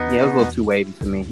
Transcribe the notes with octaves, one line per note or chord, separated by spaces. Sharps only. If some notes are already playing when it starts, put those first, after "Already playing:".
Already playing: B3 D#4
B2